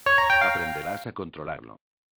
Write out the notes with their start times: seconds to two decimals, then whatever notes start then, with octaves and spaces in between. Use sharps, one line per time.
0.06 C#5
0.18 A#5
0.30 G5
0.41 F5